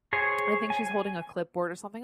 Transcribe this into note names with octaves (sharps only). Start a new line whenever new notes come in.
G#4 C5 C#5 G#5
G#5